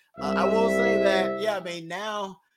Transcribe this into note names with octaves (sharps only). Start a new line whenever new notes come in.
C2 E5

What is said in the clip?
Uh, I will say that, yeah, I mean, now